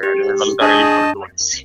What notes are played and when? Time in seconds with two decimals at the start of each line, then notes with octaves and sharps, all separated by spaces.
0.03 G4
0.61 D4 G#4 D#5 A5 C#6 G6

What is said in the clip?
deve valutare l'infortunio